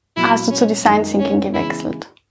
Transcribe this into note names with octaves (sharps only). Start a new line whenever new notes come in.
A#2 F#3 B3 E4 F#4
C#4
F#2 D#3 G#3 D#4 G#4
C#4
C#3 E3 G#3 B3 E4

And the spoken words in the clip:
hast du zu Design Thinking gewechselt?